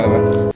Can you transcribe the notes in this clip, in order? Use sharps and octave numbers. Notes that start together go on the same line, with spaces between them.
A1 G#2 E3 G#3 D4 B4 D5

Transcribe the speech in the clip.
bare være.